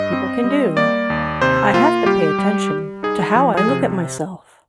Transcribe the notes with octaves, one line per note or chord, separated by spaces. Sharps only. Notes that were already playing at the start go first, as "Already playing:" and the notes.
Already playing: G2 D#5
C4
G3
A#3 D5
D#2
C3 C5
A#3 F4
G3 G4
G3
G3
D#4 G#4
F3
G#4
C3